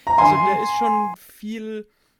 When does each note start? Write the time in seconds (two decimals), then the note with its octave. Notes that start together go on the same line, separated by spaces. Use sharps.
0.07 A#5
0.18 G#5 C6